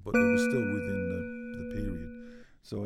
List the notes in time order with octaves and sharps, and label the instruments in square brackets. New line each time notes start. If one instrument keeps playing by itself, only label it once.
[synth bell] A#3 B4 F#6 D7 D#7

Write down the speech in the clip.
but it was still within the the period. So